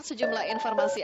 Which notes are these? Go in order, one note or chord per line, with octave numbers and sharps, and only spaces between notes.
D#5
A5
C#5